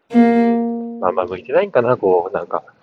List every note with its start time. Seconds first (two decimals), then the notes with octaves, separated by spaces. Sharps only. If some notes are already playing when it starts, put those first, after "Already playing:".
0.11 A#3